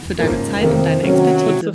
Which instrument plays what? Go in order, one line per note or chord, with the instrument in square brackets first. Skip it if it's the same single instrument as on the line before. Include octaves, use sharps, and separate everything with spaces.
[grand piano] G#2 F3 A#3 [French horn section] C#3
[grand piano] F2 C3 D#3 A#3 [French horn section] F3
[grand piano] C3 D#3 A#3 C#4 [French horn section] F#3
[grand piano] C3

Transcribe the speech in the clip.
für deine Zeit und deine Expertise. Kurze